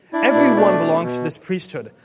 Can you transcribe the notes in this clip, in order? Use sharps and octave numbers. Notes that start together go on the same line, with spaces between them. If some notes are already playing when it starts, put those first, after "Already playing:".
D4 E4 D5
B2
A3 D4 D5
B2
B2